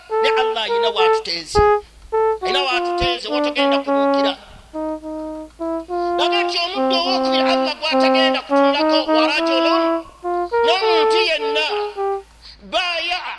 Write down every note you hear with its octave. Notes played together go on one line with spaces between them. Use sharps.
A4
A#4
A4
G#4
A4
F#4
F4
D4
C#4
C#4
D#4
D#4
E4
F4
C4
C4
C4
C#4
D#4
D#4
E4
F4
A#4
A4
A4
G#4
G4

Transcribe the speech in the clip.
ne allah ayina watuteeze. Ayina watuteeze wotogenda kubuukira. Naga nti omuddu owokubiri allah gwatagenda kutunulako warajulun n'omuntu yenna baya